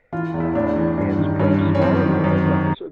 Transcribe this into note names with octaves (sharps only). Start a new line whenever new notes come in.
E3 F4
E2
E4
A2 D4
E3
G2
D#3
G2 C#4
E3
C#4
F#2 C4
D#3
F#2
D#3